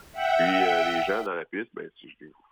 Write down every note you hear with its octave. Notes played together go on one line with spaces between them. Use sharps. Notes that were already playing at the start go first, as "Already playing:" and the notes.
E5 F#5 G5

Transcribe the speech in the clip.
Puis euh, les gens dans la piste, ben, je les,